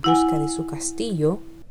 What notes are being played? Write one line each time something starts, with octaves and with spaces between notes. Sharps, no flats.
E4 F#5 G#5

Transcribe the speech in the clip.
busca de su castillo,